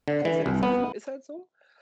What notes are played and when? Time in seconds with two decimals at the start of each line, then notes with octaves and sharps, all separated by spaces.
0.08 D3
0.25 E3
0.46 C2
0.63 B3